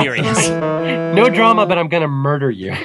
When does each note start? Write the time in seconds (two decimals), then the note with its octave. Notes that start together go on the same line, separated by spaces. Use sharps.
0.24 A3
0.42 E3
0.61 D#3
0.79 E3
1.34 F3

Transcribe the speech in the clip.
serious." No drama, but I'm going to murder you.